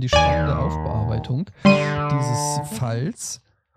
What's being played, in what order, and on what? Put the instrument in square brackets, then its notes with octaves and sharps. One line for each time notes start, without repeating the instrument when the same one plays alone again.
[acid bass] D#2 [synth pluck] D5 G#5
[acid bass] D3 [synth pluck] G3 C6 D#7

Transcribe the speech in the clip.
die spannende Aufbearbeitung dieses Falls.